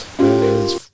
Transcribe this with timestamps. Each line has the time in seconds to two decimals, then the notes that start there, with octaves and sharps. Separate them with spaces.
0.19 C#4 F4 G4
0.42 A#4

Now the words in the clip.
il